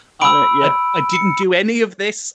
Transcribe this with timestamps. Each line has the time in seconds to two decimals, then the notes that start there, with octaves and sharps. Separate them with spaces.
0.22 B5 E6 D7
1.13 C#7